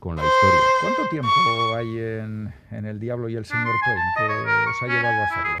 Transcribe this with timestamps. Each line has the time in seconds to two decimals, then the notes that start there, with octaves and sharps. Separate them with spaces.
0.20 C5
1.25 C#6
3.51 D4
3.65 C6
3.82 G#5
3.97 A5
4.16 D#5
4.29 C#5
4.46 A#4
4.67 C#6
4.88 C#4
5.03 G#5
5.31 E4
5.44 G#4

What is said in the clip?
con la historia. ¿Cuánto tiempo hay en, El Diablo y el Señor Twain que os ha llevado a hacerlo?